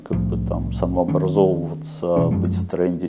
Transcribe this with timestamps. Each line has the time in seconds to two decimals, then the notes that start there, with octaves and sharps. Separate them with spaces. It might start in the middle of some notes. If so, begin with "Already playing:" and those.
0.13 C2 A2 F3
1.08 D#3 B3 C#4
2.16 F1 B2 E3 C#4
2.31 F#2 F3 G#3